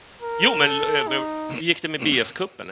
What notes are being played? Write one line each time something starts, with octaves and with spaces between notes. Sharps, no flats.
A#4
A4
D#4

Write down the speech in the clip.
Jo, men eh, hur gick det med BF-cupen?